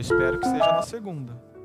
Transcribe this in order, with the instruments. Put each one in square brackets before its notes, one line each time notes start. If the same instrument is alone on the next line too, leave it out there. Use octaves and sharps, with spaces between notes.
[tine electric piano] A#1 A4 [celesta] F4 F6
[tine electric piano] C4 F#5
[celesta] D#5 D6 F7 [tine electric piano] E5 G#5